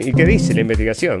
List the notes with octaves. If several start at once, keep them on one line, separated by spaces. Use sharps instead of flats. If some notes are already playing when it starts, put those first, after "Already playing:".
C#3 E3 F3 C4